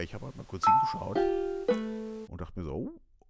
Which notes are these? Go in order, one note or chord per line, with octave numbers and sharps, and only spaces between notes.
A5 E6
F4 G4
A3 B4